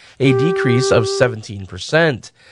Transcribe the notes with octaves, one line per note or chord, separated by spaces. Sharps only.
G4